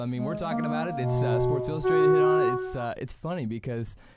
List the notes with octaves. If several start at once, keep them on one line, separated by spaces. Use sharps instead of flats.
G#3
A#3
B2
F#4